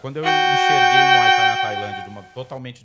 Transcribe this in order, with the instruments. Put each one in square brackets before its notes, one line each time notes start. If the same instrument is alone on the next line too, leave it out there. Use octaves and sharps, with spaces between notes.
[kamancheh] F#4 G5